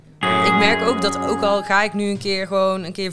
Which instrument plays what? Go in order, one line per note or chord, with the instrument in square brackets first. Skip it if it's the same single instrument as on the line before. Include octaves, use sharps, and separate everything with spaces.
[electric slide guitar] F#2 [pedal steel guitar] G#4